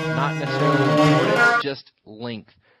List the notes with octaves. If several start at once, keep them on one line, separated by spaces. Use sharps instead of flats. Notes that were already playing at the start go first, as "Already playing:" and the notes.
Already playing: D#3
C3
D3
C3
D3
D3
C3
G#3
A#3